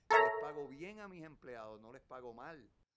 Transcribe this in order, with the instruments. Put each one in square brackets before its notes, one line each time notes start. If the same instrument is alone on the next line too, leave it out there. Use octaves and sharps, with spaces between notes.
[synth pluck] A4 A#4 C#5 E5 A#5